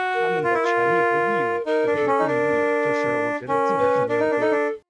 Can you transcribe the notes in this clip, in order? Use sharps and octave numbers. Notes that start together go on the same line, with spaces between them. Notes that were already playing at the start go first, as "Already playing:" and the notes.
Already playing: F#4
A#4
F4
E4
F4
D#4 A#4
D4
A4
C#4
D#4
D4 A#4
C#4 A#4
B4
D4 A#4
D#4
D4
D#4 A4
D4